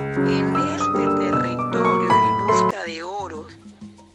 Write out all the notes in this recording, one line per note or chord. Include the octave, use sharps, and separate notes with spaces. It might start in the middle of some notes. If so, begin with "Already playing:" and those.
Already playing: C#2
C#3 F#3
G2 E6
D#6
D3 G3 A#3
E6
B2 E6
D6
F#3 A#3
C#6
A2 B5
F#3 A3 C6